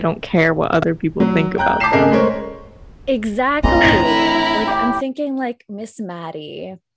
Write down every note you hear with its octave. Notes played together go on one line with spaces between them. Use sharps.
F#3
G5 A#5 F#6 G6
A5 D6 G6 B6 C7 E7
G#1 C#3 G#4 A#4 D#5 C7
G#3 A3 A#4 C5 C#5
A2 E3 C4 D4 D#5 A#5 C6
E4
G4